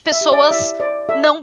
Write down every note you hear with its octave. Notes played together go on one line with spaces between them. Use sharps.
E5
G4
D5
E4 E5
C5 D5
A4 E5